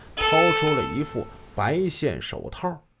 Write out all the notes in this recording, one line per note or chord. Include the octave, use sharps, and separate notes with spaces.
A4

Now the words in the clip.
掏出了一副白线手套，